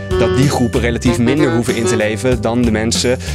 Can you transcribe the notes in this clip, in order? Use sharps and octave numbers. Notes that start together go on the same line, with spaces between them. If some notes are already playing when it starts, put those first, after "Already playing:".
F#3
F3
D#3
F3
E3
F#3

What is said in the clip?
dat die groepen relatief minder hoeven in te leven dan de mensen